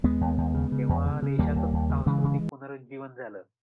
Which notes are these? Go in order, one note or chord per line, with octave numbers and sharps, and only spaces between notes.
D#2 G#3 B3
D#2
D#2
C#3
C#3
E2
C#3
C#3
D#2 G3 A#3
D#2
D#2
C#3
C#3 E3 G#3
C#3